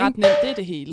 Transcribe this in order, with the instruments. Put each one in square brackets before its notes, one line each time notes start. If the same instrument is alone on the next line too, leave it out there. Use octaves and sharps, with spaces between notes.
[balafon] D5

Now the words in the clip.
af, ret nemt, det er det hele.